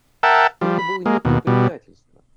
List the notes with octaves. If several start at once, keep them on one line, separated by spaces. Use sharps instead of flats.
A#4 E5 F#5 G5 A5
F3 G3
B5
G#3 A#3
D#2 B2
B2 G3